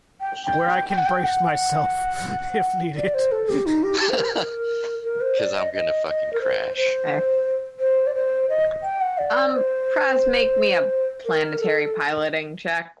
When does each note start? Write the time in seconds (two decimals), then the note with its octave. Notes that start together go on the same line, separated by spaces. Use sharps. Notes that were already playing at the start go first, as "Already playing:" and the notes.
0.21 G5
0.44 G5
0.90 G5
0.97 F#5
1.05 G5
1.24 F#5
2.97 D5
3.14 C5
3.32 A4
3.49 G4
3.66 D#4
3.83 G4
4.00 G4
4.10 C5
4.17 A#4
5.04 A#4
5.21 C5
5.39 D5
5.56 D#5
5.73 D#5
6.07 D#5
6.33 A#4
6.42 C5
6.77 C5
7.80 C5
8.07 D5
8.15 C5
8.49 D#5
8.83 G5
9.01 F#5
9.18 D5
9.53 C5
11.25 A#4
11.60 A4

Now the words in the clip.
where I can brace myself if needed. Because I'm going to fucking crash. Okay. Um, Praz, make me a planetary piloting check.